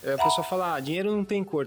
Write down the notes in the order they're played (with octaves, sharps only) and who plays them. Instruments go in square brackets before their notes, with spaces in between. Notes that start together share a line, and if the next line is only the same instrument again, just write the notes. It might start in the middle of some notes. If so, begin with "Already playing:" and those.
[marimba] E5 F#5 A#5 B5